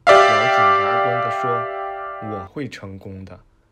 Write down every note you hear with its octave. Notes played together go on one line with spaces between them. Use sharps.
G4 D5 E5 F5